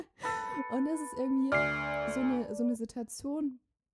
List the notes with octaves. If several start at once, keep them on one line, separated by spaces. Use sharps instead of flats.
A4 B4
D2 D5 F6 C7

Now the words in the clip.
und das ist irgendwie so eine, so eine Situation,